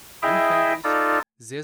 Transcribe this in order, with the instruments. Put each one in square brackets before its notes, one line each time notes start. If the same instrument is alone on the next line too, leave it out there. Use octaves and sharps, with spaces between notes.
[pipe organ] E4 G#4 D#5 E5 G5
D#4 F4 A4 D5